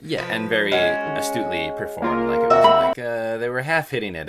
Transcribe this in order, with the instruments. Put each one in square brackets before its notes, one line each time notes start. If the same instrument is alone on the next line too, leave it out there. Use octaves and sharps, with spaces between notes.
[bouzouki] F3 B4
G#3 C#4 F#4
[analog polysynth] A#3 F4 A#4
[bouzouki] C4 F#4 E5
[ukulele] B5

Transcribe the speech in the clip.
Yeah, and very astutely performed. Like it wasn't like uh, they were half hitting it.